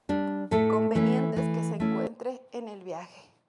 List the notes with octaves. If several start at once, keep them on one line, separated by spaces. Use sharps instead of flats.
G3 D4
A2 A3 A4
E3 A3 C#4
E3
A3 C#4 E4